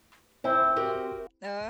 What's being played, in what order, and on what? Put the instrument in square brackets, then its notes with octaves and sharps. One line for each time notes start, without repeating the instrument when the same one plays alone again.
[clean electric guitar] C4 [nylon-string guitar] E4 C5
[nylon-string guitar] F#4 G4 A#4